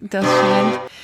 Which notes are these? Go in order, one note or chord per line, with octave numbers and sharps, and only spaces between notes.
G2 B2